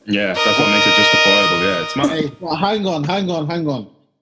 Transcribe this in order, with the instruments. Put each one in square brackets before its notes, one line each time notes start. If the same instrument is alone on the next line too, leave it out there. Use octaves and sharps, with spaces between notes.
[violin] A#4 D#5